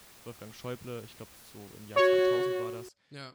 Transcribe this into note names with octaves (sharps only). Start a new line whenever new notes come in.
F#4 C#5